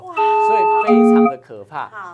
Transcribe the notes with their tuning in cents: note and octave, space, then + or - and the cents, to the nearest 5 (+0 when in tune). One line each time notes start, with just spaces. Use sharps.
G#4 +15 A5 +0
A#3 +0 G#4 +5 G5 -10